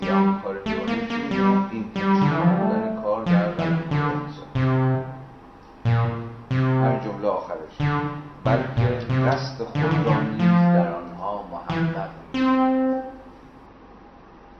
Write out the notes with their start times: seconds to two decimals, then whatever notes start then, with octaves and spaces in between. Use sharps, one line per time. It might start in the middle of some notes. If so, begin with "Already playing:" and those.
0.02 G3
0.66 A3
0.88 A#3
1.10 A#3
1.31 G3
1.96 G3
2.22 D3
2.31 E3
2.41 F3
2.51 G3
2.61 A3
3.26 F3
3.59 E3
3.91 D3
4.55 C3
5.85 A#2
6.51 C3
7.80 D3
8.45 C3
8.77 A#2
9.09 C3
9.75 D3
9.82 E3
9.91 D3
10.07 D3
10.39 F3
11.70 E3
12.34 C4